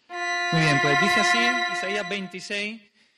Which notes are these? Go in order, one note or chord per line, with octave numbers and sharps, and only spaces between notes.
F4 B6